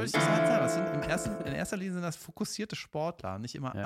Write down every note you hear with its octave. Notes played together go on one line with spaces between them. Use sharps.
D3 E3 F3 A3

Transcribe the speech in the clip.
würde ich nicht so hart sagen. Das sind im ersten, in erster Linie sind das fokussierte Sportler, nicht immer ja.